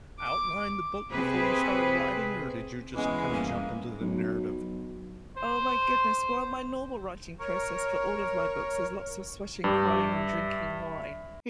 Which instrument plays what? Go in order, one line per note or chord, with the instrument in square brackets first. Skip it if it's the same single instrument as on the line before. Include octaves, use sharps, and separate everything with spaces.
[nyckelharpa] D6
[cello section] C3 C4 G#4 B4
[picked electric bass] D1 B3 [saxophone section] E3 G#3 [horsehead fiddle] C#4
[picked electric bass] G1 F2 G3 [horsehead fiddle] A#3 [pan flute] C#4
[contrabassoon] B1 [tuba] F#3
[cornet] C5
[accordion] A#4 C#5
[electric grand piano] G2 [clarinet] G4
[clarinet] E5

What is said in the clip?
outline the book before you started writing, or did you just kind of jump into the narrative? Oh my goodness. Well, my normal writing process for all of my books is lots of sweating, crying, and drinking wine.